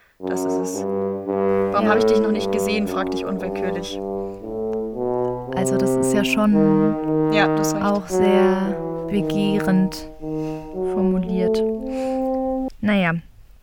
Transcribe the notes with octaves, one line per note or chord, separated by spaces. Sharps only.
F#2
G2
G2
A2
G2
F#2
G2
G2
A2
B2
C3
D#3
D#3
F#3
E3
D#3
D#3
F#3
A3
C4